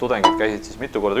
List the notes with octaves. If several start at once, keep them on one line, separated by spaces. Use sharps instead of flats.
E4 B5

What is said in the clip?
tudengid käisid siis mitu korda